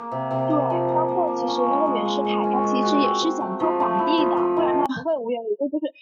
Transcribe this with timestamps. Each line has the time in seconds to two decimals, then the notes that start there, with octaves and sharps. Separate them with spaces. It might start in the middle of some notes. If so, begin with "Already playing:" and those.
Already playing: A#3
0.11 C3
0.31 C3
0.50 A#3
0.70 F3
0.88 A#3
1.09 A#3
1.27 A#3
1.47 C#4
1.66 G#3
1.86 G#3
2.05 G#3
2.25 G#3
2.44 C#4
2.64 G#3
2.82 F#4
3.02 C4
3.21 C4
3.40 A3
3.60 F3
3.80 A3
3.99 E4
4.18 F3
4.37 F3
4.57 D#3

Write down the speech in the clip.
对，包括其实那个袁世凯，他其实也是想做皇帝的，不然他不会无缘无故就是